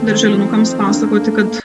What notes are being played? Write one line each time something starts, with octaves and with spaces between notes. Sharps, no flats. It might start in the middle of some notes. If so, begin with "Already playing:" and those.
Already playing: D#3 A3 C4
F3 C4
D#4
G2 A#3
A3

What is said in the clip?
darželinukams pasakoti, kad